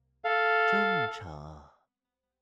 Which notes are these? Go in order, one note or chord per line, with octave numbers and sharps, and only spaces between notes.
A4 F5